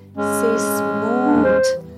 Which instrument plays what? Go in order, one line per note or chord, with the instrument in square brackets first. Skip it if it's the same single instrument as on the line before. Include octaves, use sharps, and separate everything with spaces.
[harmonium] G#3 C#4
[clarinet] D4
C5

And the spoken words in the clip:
c'est smooth.